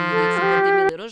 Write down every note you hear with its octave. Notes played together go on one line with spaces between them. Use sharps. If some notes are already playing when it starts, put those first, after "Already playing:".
Already playing: F3
A4
F4
G4